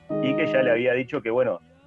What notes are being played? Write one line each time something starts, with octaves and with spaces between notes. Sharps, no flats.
D#3 G#3 D#4 D#5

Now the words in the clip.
y que ya le había dicho que, bueno,